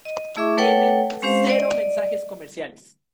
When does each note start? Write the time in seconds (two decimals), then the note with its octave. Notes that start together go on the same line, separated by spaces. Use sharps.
0.05 D#5
0.37 A3 E4 G#4 E5 C#6 D6
0.58 A3 A4 B4 C#5 F#5 G5
1.22 G#3 C4 C#4 G4 C5 F5
1.50 D5 D#5